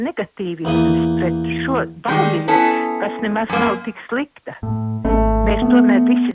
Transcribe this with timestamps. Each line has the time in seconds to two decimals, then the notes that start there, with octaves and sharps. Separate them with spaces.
0.65 E2 A#3 D#6
2.08 D#3 G3 G#3
2.48 B3 C#4 E4 A4
3.49 F#2 A#3
4.63 A2
5.05 G#1 A3
5.62 B3